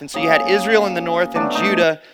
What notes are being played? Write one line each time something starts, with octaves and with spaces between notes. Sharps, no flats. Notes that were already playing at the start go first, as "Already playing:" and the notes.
C#3 F#3 A#3 G#4
B2 F#3 A3 D4
D#4